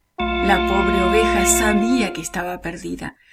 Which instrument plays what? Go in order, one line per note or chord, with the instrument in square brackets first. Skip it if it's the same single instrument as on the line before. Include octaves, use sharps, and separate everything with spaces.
[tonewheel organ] B1 A3 [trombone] F4